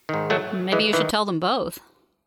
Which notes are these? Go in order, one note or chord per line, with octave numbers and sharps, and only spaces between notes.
G#2 D#3
F#3 A3
E3 G#3
D#3 E3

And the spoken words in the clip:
Maybe you should tell them both.